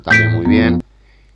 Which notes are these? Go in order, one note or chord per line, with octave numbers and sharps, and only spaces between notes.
A2 G6 B6 D7
F2 B3